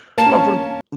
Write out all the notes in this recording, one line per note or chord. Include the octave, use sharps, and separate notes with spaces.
A#3 A5
C#4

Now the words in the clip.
pá, por,